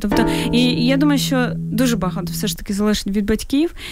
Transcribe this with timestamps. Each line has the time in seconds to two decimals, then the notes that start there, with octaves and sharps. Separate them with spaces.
0.12 E2 D4 E4 A#4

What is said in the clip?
Тобто, і, я думаю, що дуже багато все ж таки залежить від батьків,